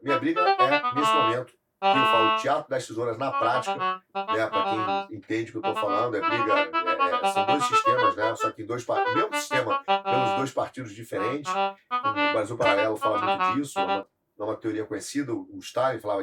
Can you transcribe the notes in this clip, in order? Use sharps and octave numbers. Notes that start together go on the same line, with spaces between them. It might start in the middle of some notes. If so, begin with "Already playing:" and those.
E4
A4
G4
F#4
D4
B3
B3
A3
G3
A3
C#4
B3
A3
G3
F#3
G3
A3
A3
G3
F#3
G3
G3
A3
B3
E4
D4
C#4
C#4
D4
E4
E4
C#4
B3
G3
G3
G3
B3
A4
C#5
B4
C#5
B4
A4
G4
B4
A4
D4
D4
C#4
G3
G3
F#3
F#3
G3
B3
C#4
D4
D4
D4
C#4
B3
F#3
G3
F#3
G3
G3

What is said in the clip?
Minha briga é, nesse momento, que eu falo teatro das tesouras na prática, né? Para quem entende o que eu estou falando, é briga. É, é, são dois sistemas, né? Só que dois, o mesmo sistema pelos dois partidos diferentes. O Brasil Paralelo fala muito disso, é uma, é uma teoria conhecida, o Stalin falava